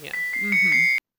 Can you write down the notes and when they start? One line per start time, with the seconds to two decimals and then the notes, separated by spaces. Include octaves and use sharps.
0.14 B6
0.33 C7
0.52 C#7
0.72 C7